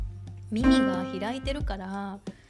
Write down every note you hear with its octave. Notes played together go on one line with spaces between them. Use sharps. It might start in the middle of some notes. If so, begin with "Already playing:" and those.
C4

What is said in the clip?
耳が開いてるから